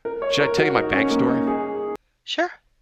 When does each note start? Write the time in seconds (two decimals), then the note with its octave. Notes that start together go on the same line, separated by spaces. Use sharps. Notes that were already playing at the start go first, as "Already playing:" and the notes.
0.05 A#4
0.22 C#5
0.40 A#4
0.58 F#4
0.70 F#4
0.76 D#4
0.93 C#4
1.10 A#3
1.29 D#4
1.47 G#4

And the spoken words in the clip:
Should I tell you my bank story? Sure.